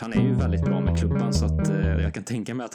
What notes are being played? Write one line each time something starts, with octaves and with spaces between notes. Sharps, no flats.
B2 G3 A#3
E2
C#3 G3
E2
C#3 G3
D#2
D#3 G3
D#2